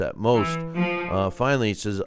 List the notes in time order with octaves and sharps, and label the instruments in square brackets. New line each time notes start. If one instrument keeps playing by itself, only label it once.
[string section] E3
F3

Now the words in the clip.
at most. Uh, finally, he says,